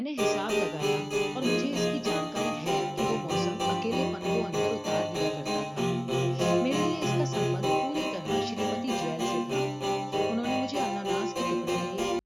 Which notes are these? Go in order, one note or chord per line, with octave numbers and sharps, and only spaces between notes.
G#3 D4 G4 A#4 D#5
G#3 D4 G4 A#4 D#5
D3 G3 D4 G#4
D3 G3 D4 G#4
F3 A#3 D#4 G#4
F3 A#3 D#4 G#4
D#3 A#3 D4 G#4 D#5
D#3 A#3 D4 G#4 D#5
D3 G3 C4 F4 A#4
D3 G3 C4 F4 A#4
G2 F3 C4 G4 D5
G2 F3 C4 G4 D5
F2 D#3 G3
F2 D#3 G3
G#2 D#3 G#3 D4
G#2 D#3 G#3 D4
D3 G#3 C4 D#4
D3 G#3 C4 D#4
C3 F3 A#3
C3 F3 A#3
G#2 F3 G#3 C4 F4
G#2 F3 G#3 C4 F4
C3 F3 G#3
C3 F3 G#3
D#3 G3 C4
D#3 G3 C4
G#2 G3 A#3
G#2 G3 A#3
G3 A#3 F4 C5
G3 A#3 F4 C5
C3 G3 D4
C3 G3 D4
G#2 D#3 G3
G#2 D#3 G3
G3 C4 F4
G3 C4 F4
A#2 F3 C4 F4 C5
A#2 F3 C4 F4 C5
G3 A#3 F4 A#4